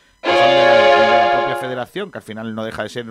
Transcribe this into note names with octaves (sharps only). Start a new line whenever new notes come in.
F4 G#4 C#5 D5 F5